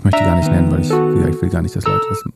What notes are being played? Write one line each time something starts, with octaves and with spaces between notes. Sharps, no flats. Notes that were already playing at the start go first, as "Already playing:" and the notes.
D4 E5 A#5
D#3 B3
F#4 A4
A4 A#5 E6